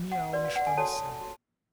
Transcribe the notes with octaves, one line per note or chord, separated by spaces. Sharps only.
F#5
F#4 B4 D5
F5
F#5
G#5
F#4 A4 C#5 A5
F#4